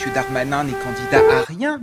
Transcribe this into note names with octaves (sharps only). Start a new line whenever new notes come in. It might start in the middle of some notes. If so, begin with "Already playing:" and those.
Already playing: G4
G4
A4
A#4